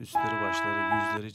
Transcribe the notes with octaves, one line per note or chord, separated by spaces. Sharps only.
E4 G#5
G#5